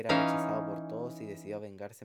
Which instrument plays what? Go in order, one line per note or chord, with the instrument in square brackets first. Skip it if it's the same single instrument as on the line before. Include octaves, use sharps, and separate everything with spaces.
[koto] E3 C#4 D#4 F5